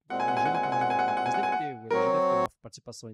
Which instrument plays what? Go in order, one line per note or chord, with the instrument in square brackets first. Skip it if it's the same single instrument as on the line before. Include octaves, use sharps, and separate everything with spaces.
[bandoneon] A#2 G#3 C4 [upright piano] F#5
[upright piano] G#5
F#5
G#5
F#5
G#5
F#5
G#5
F#5
G#5
F#5
G#5
F#5
G#5
F#5
G#5
F#5
[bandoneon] F#3 C4 F#4 C#5 [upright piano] A#4